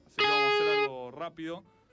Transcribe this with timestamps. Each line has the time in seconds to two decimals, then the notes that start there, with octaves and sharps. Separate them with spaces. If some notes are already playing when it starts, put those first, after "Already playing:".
0.20 G#4 G#5